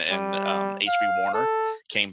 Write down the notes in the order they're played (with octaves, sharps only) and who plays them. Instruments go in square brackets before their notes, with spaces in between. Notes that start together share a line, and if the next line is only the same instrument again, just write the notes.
[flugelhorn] G3
F5
A4